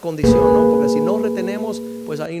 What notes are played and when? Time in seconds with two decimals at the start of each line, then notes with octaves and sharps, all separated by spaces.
0.24 A#3 G#4 B4